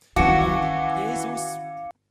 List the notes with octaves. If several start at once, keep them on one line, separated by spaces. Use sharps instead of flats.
D#3 E3 C#4 F#4 F5 D6 C#7